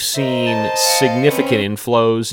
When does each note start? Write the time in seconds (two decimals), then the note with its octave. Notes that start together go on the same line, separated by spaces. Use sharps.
0.14 A#4 C5 D#5 E5
0.47 A5
0.82 F5 C#7
1.28 C4 C#4 B4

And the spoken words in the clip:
seen significant inflows